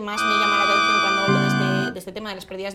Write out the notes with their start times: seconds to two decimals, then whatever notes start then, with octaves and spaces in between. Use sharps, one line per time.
0.17 A2 D6 D#6 F#6 G6
1.28 C#3 G3 B3 C6